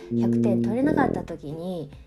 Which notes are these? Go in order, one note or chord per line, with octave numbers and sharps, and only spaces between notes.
A#2
E1